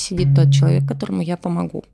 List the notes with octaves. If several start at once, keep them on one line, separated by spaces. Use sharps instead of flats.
C#3